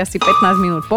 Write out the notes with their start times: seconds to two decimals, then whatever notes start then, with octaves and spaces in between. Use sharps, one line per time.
0.21 D6 D#6